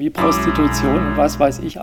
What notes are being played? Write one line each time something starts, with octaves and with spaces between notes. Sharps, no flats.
B1 F#2 G#3 E4 D6